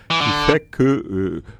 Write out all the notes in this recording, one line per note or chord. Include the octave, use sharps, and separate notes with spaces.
E3
D3